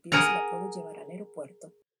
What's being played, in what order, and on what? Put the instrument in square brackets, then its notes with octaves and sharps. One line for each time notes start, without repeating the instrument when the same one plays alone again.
[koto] G#4 A#4 F#5 A#5